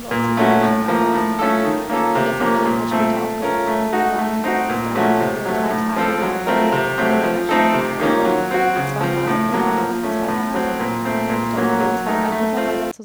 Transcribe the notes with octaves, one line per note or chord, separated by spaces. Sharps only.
A#2
A3 C#4 F#4
A2
F3 A#3
A2
A3 C#4 F4 A4
D#3
A#3 C#4 F4 A4
C3
F3 A#3 C#4
A#2
A3 C4 F4 A4
A3
C#4 F4 A#4
A3
D#4 F#4
A3
C4 D#4 F#4
A#2
F3 A3 C#4 F#4
C3
F#3 A3
A2
F3 C4 F4 A4
F#3
A3 C4 F4 A#4
C3
F#3 A3 C4
F3
A3 C4 D#4 A4
C3
D#3 A#3 C#4 F4
F#3
C4 F#4
C#3
F3 C4
A2
F#3 A#3
F3
A3 C#4
A2
F#3 C4
A#2
A3 C4
A#2
F#3 A#3 C#4
F#3
A3 D#4 A#4
A3
C4 F4